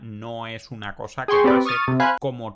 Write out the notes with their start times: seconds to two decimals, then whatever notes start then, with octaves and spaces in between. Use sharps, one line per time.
1.28 G#4 G5 C6 C#6
1.44 C4 G4 B4 D5
1.65 C#6 D#6 F6 A6 D#7
1.88 C3
2.00 C5 F5 G#5 B5 F#6 G#6